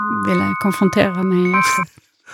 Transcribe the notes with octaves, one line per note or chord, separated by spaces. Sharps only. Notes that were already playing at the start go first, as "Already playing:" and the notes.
Already playing: C6 D#6 F#6
C#7
C#7
C6 E6 G6 D7